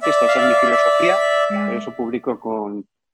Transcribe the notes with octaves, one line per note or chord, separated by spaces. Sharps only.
D5 E5
F5
D5 E5
D5 E5